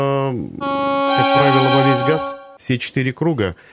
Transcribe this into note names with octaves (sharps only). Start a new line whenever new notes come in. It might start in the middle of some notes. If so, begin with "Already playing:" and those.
C#4
C#5 G5